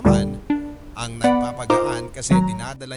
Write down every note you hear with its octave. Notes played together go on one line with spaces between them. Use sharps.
D2 G2 A#2 D3 G3
D4
B3 D5 F#5 B5
D#4 F4 A#4 C5 A#5 D6
G#1 F#3 A#5